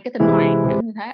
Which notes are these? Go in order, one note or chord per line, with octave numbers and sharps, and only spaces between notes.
C3 E3 G#3 E4
C3 G#3